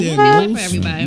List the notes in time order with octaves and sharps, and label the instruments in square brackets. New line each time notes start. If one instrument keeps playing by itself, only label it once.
[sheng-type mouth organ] G#4